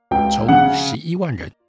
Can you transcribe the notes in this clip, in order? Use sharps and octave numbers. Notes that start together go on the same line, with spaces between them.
C#2 G5
C#3 F#5